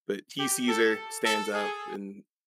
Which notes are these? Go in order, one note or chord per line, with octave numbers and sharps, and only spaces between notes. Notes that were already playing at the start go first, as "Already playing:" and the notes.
G4
A4
A4
G#4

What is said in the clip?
But he sees her, stands up, and